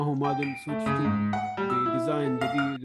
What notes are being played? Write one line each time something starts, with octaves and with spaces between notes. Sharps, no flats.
G5
D7
A3
C#3
G#2
F#5
G3
E6
E4
A4
F5
F6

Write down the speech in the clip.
هو موديل Switch 2 ب design جديد